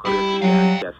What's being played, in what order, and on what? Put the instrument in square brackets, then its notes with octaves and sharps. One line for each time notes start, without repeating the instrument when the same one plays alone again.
[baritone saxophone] G3 [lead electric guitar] E4
[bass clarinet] F#3 [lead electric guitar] F5 G5